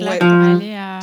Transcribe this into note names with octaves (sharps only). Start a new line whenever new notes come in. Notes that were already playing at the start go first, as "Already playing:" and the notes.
F3